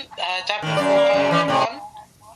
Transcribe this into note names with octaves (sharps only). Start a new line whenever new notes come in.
A2 D#3
F#2 D5
A#3
F#2 C#3
E3 C#4
A2 C3